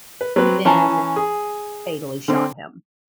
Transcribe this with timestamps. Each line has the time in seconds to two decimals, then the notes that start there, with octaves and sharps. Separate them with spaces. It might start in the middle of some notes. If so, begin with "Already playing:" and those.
0.21 B4
0.36 F#3 C4 B4
0.65 E3 C#4 A5 A#5
1.16 G#4
2.28 D3 C4